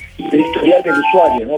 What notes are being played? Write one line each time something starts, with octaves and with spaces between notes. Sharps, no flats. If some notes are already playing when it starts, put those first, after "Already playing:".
G5
B4 A#5
G5
G#5 F6 G6
G5 A5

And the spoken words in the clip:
y el historial del usuario, ¿no?